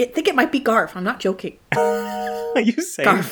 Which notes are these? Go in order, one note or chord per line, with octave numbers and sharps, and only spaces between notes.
G#3 A#4 D#5 F#5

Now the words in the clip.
I think it might be Garf. I'm not joking. Are you saying Garf?